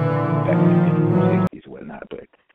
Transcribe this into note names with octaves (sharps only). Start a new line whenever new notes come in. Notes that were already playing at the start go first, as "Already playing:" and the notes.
Already playing: A#2 D3 E3
D#3 F3
A2 E3 F#3